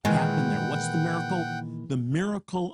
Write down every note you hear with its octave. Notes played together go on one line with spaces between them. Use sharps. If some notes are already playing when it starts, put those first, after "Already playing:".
A#2 D#3 E3 G#3 F#5 G5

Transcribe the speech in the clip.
happened there. What's the miracle? The miracle